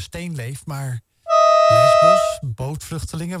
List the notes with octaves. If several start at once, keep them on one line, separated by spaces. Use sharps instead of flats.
D#5 E5